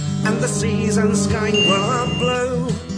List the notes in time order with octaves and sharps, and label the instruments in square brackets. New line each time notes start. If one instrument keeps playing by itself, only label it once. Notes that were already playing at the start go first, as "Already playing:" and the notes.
[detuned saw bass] G3 [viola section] G#3
[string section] A#2 F#3 [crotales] F7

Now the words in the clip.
and the seas and sky were blue.